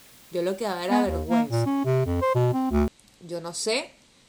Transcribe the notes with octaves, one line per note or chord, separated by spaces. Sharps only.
B3
D#2
A#3
A#2
C#4
C3
F2
C5
B2
C4
D2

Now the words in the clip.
Yo lo que daba era vergüenza. Yo no sé